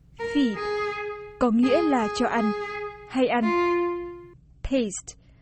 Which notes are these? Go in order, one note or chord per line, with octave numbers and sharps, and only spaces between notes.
A#4
G#4
G#4
G#4
G#4
F4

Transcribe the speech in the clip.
feed có nghĩa là cho ăn hay ăn. Taste